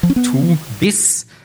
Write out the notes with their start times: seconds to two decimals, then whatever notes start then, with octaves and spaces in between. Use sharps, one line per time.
0.03 F3
0.10 C#4
0.16 B3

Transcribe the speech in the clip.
2 bis,